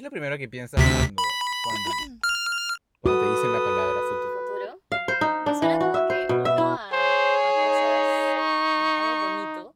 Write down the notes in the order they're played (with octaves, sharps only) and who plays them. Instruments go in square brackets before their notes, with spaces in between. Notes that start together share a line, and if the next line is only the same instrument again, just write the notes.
[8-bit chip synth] D2 C3 B6
B5
F6
[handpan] F#4 [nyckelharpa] A4 D#6 [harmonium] B4
[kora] F5
C5
D#4
D4
E3
F#4
E5
C5
B2
E5
E4
[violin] G#4 C#5 [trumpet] C5
[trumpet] D#4
[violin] C#6